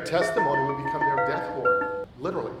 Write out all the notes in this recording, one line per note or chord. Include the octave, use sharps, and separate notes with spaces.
G#4 E5
E4
E4
G#4
E4
E4
B4 F5
D#4
D#4
B4
D#4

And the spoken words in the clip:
testimony would become their death warrant, literally.